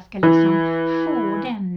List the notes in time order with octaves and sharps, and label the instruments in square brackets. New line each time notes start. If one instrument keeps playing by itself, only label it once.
[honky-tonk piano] E3